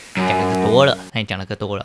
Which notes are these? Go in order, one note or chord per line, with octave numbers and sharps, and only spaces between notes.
F#2